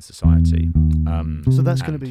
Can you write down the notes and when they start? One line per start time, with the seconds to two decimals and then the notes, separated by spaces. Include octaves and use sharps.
0.24 E2
0.75 D#2
1.47 C3